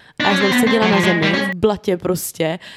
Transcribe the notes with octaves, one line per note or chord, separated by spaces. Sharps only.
D4
C#4
C4
B3
C4
F#3
F3
G#3
G3
C#4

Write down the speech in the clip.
a já jsem tam seděla na zemi v blatě prostě